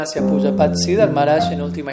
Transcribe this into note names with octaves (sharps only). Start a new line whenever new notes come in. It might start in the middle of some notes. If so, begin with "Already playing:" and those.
Already playing: D#5
G3 C4
F2
C3 D#3
F2 F5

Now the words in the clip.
hacia Pujapat Siddhar Maharaj, en última